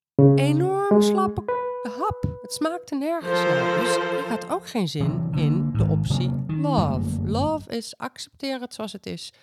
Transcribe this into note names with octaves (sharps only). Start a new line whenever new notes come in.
C#3
G#3
B4
F3 A4 A#4 C5
C3 E3 F#3
D3 A#3
G#1 G#2
C3 F#3 A#3 C4
D#3
G1 F#2 A3 A#3